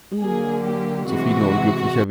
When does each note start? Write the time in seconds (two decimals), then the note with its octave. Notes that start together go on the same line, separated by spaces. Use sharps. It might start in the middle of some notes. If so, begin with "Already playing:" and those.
0.21 D3 F#3 A#3 G#4
0.64 G4
1.07 C3 E3 G#3 F#4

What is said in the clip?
Mhm. Zufriedener und glücklicher